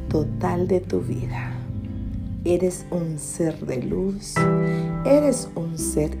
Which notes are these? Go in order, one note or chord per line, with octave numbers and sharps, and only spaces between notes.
A2 C#3
B2
A#1 F2 G#2
E3 G3 E6 B6